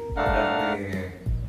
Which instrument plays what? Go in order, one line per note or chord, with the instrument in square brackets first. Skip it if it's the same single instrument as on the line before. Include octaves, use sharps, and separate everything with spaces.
[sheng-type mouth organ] A3 D4 F5 F#5 A#5 F6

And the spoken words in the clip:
hablar de,